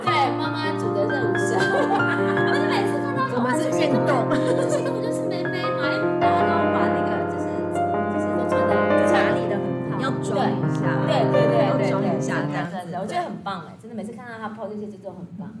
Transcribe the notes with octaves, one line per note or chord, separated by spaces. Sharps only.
A#2 D#6
D4
A#2 F6
G3
A#2
D4
G6
A#2
G#6
G3
A#2 G6
D4
A#2 F6
G3
A#2 G#6
D4
A#2
G3
C3
C4
D#4
F3
C3
C4
D#4
F3
C3
C4
D#4
F3
C3 G#6
C4 D#6
D#4 F6
F3
G2 F5
G#3
D#4
F3
G2
G#3
D#4
F3
G2 F5
G#3
D#4
F3
G2 C5
G#3
D#4 D5
F3
C3
G3
C3
D#3
C3
G3
C3
D#3
C3
G3
D#5
C3
D5
D#3
D5
C3 C5
G3
C3
D#3
D3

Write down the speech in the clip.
对，妈妈组的热舞社。我就每次看到说，我们是运动，这些根本就是妹妹嘛，因为大家都把那个就是。是都穿的就打理的很好，要装一下，对对对， 要装一下这样子，我觉得很棒哎，真的每次看到他 po 这些就都很棒。